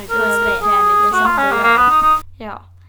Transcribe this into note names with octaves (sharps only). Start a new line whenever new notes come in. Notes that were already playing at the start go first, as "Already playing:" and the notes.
A#4
G#4
F#4
F4
C#4
A#3
A#3
B3
D#4
D#4